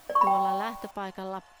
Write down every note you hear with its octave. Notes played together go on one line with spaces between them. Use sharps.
D5
C#6
B5
G5